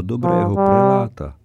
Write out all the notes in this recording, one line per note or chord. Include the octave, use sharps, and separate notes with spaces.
F3
G3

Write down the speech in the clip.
dobrého preláta,